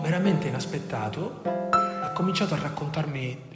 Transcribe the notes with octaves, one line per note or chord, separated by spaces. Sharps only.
F3 G3 F4 A4
F3 G3 E4
F4 E6
D#3 F#5